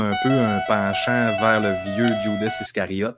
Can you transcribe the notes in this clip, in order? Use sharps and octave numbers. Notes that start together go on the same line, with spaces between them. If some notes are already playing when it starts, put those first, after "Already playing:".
F#5
E5
F#5
E5
F#5
E5
E5
F#5
E5
D#5
F#5
E5
F#5